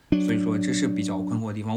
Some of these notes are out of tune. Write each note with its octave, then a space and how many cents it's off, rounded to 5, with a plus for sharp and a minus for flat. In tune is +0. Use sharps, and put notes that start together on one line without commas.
F#3 +0 D4 +0